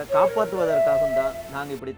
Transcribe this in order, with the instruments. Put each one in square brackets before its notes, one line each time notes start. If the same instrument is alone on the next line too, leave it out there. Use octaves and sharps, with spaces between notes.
[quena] C#5
A#4
A#4
D5
E5